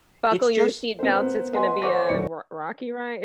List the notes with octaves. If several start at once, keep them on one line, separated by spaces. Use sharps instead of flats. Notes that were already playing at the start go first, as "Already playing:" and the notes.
B3 A#4 C5
B4 D#5 F#5 G#5 C6
C5 C#5 F#5 C#6 D6 A#6
D#1 F#3 E4 D5 C#7